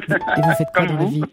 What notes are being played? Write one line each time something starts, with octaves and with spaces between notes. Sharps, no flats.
A5
F#5
E5
G#5
E5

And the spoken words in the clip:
Et vous faites quoi Comme dans la vie?